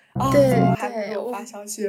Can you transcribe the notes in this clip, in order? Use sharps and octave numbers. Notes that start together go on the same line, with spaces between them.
C2
C3 F#3 F5